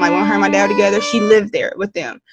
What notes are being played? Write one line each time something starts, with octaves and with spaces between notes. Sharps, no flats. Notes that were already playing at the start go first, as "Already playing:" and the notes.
Already playing: D4
B4
D5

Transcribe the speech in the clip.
Like when her and my dad were together, she lived there with them.